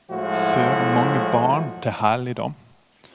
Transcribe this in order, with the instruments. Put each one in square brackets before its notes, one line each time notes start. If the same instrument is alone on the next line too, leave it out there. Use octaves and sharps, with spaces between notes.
[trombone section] A2 F3 G#3 E4 F#4